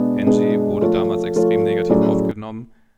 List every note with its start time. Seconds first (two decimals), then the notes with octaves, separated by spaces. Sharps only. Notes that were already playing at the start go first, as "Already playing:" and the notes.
Already playing: B2 G#3 B3 D4 G#4
0.26 B2 G#3 B3 D4 G#4
0.81 F3 A3 F4 A4 C#5
1.36 F3 A3 F4 A4 C#5
1.90 A2 F#3 C#4 G#4 D5